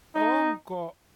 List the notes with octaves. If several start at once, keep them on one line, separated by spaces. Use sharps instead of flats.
D#4